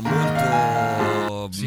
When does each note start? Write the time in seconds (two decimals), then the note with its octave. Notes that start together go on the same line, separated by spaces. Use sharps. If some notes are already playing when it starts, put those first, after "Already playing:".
0.05 G#2 D#3 A#3 A#4
0.21 D#5
0.35 F5
0.52 G#5
0.74 F5
0.98 G#2 F3 G#3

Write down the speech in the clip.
molto, Sì.